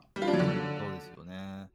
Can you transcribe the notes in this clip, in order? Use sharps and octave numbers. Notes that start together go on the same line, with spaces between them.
G3
F4
D4
F#3
D3